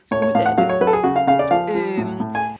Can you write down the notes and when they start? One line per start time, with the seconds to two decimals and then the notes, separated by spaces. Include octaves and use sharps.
0.11 A2 C#5
0.22 C#5
0.35 A2 F5
0.46 F#5
0.58 F#3 F5
0.69 C#5
0.81 F#3 B4
0.87 A4
0.93 G#4
1.04 C#3 F#4
1.16 F5
1.27 C#3 F5
1.39 D5
1.51 F3 F5
1.75 F3
1.98 A2
2.20 A2
2.35 G#5